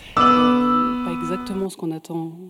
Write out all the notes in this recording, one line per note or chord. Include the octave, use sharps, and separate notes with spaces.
B3 D6 E6 F#7